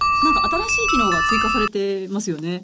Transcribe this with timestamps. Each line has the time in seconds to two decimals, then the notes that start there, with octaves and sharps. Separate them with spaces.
0.01 D6
0.22 D6
0.69 E7
0.88 E6
1.12 A6
1.29 D#6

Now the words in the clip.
なんか新しい機能が追加されてますよね。